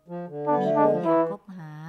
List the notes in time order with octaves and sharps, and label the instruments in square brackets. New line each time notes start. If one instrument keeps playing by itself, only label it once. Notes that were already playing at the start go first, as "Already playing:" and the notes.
[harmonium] F3
D3
[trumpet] D4
[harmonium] B3
A3
[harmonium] G#3 [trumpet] D4
[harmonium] F3
[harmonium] E3 [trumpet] E4